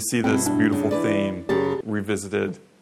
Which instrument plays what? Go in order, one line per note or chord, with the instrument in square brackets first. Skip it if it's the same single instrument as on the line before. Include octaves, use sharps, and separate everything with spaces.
[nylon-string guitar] G2 B2 E4 [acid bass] C4
[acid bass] D4
[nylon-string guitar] G2 C#3
E3 B4 D5
[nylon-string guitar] F#2 C#3 A5 [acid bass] G4